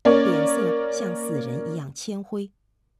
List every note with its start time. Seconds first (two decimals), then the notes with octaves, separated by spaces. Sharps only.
0.05 A#3 C#4 C#5 D5